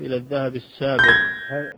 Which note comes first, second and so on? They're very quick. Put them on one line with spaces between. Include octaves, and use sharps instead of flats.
G6 A#6 G#6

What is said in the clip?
إلى الذهب السابق؟ هل